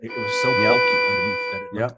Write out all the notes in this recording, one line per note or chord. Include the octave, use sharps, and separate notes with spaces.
B4 D7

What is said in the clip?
It was so Yep. bulky underneath that it looked Yep.